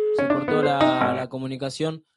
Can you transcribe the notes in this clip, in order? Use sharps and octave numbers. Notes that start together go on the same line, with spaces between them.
C#4
D4
B3
C5
D#4
G#1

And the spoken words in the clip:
se cortó la, comunicación.